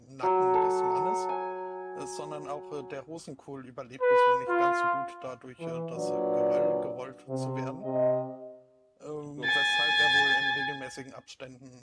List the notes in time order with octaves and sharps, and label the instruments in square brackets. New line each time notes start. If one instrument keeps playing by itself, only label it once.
[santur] F#3
A4
G#5
[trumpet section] B4
F4
[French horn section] E3
A#2 F#3 D4 B4 D5
C3
C3 D#5
[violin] G#5 A6